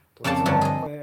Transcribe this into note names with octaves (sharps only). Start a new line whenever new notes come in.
F2 C#3 A#3 D5 A5 C6
G2 D3 F3 F#3
G#4 D#5